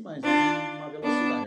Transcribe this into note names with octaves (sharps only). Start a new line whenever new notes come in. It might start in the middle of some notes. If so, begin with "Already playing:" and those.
D4 F4
B3 D4